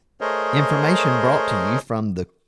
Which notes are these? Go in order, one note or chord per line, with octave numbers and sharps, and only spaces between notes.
A3 G#4 A#4 C5 C#5 D#5